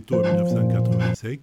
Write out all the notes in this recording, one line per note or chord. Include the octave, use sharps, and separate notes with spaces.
F3 C5
F3
A#2
A#2
F3